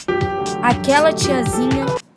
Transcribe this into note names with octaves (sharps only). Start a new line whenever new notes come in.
F#2 G4
D3 F#3 A3
F#2
D3 F#3 A3
F2 G4
C3 E3 A4
B4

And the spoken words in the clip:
aquela tiazinha